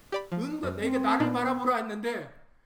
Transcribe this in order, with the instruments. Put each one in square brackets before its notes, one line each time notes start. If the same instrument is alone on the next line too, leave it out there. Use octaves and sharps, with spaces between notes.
[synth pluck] G4 D5 B5
F3
F#2
[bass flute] C4
[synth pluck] A#2 D4 D#4 [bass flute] B3